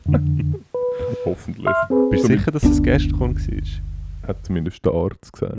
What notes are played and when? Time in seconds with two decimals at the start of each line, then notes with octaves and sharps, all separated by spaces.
0.06 F2 D3
0.75 B4
1.67 E5 C6 F6
1.90 C4 G#4 B4
2.62 F#1 D2 B3 D4